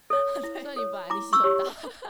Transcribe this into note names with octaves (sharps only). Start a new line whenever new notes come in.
A4 C#5
E4
A4 C#5
E4 A#5 D6
C#6 E6
G4 C#5